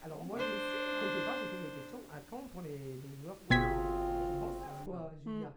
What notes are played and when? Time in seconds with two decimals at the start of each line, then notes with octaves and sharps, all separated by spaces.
0.37 D4 C5
3.50 G1 B2 C4 F4 F#4 G#4 G#6 B6